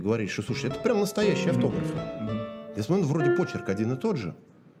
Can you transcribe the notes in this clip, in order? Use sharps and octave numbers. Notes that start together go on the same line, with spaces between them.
A#2 C#3
A4 E5
D2 F#3 C4 A#4
D#3 E3 A3
C#4 G4 E5
A3 D5
F4